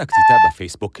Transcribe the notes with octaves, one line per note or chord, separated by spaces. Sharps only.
A5